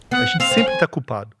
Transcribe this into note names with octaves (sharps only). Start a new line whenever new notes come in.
B3 F#5
C4 F5
C4
C#4
G#5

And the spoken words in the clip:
A gente sempre tá culpado.